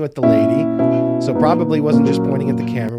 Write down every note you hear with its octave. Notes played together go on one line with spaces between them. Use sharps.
A#2 C#4 E4
B2 C#4 E4
A#2 B3 D#4
A#2 A#3 C#4
F#3 A#3
A#2